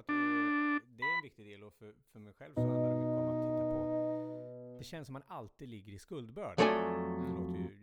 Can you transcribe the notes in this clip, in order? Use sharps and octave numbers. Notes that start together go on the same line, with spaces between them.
D4
B5
B2 D#4
F2 F#3 A3 A4 D5 G#5